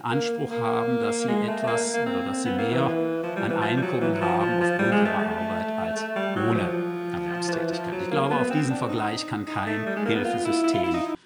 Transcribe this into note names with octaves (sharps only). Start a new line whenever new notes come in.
A#3
A#3
G#3
A3
A3
A#3
A#3
C4
B3
A#3
E3
F3
G3
E3
F3
G3
F#3
E3
F#3
F3
F3
F3
G3
G#3
A3
A3
A3
G3
F#3
F3
F3
E3
F3
F#3
A#3
A#3
B3
C4
D4
D#4
D#4
A3
G3
G#3
A#3
B3
F4
E4
E4
F4
E4
D#4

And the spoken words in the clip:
Anspruch haben, dass sie etwas oder dass sie mehr an Einkommen haben aufgrund ihrer Arbeit als ohne Erwerbstätigkeit. Ich glaube, auf diesen Vergleich kann kein Hilfesystem